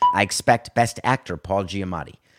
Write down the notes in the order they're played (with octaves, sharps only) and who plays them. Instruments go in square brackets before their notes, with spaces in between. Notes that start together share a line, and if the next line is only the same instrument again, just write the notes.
[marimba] B5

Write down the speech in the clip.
I expect Best Actor Paul Giamatti.